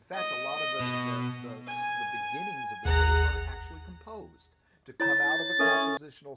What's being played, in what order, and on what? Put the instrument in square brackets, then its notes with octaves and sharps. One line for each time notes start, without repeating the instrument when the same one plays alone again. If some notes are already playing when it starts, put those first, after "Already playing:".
[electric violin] D#5
[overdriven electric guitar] B2
[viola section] G#5
[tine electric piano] G#1 D#2 [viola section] G#4 F#5 A#5
[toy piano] E4 C#5 A#5 [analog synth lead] A6
[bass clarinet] C#4 [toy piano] A4 A#4 E5